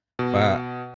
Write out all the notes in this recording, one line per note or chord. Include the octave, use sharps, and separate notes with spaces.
B2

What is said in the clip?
ف